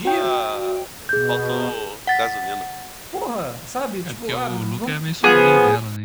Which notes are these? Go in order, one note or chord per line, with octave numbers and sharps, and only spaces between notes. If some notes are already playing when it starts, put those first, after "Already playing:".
F#4 G5
B2 G#4 G6
F#5 A6 B6
F3 B3 G#4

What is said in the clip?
dia. Faltou gasolina. Porra, sabe? É tipo, porque ah, o Luke vamos... é meio sobrinho dela, né?